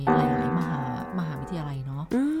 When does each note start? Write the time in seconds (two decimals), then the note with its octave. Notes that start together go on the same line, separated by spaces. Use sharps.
0.07 D#2 B3 G4 F#5 A5